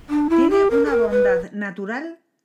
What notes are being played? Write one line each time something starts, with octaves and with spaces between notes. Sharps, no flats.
D4
E4
G4
A#4
A4
A#4
B4